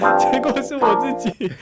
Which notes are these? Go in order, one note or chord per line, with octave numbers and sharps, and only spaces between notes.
G2 F3 C4
F3 A#3 D4 A#4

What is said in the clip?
结果是我自己，